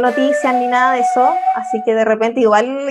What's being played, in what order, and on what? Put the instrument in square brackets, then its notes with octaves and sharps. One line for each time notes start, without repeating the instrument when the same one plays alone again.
[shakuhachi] D5
F#5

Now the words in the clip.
noticias ni nada de eso, así que de repente igual